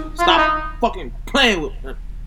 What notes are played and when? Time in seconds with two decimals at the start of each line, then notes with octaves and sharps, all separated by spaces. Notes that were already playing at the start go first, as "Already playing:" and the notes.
Already playing: D#4
0.20 F4
0.28 E4
0.37 D#4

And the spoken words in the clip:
Stop fucking playing with him.